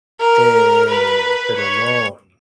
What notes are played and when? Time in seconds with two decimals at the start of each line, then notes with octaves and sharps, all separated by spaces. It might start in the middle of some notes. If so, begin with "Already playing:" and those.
0.20 A#4
0.89 B4
1.58 C#5